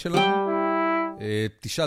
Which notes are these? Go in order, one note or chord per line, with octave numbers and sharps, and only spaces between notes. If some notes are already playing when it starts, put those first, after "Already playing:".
G3 G5
E4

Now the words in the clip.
שלנו, 9